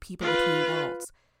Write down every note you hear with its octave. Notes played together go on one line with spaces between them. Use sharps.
F4 B4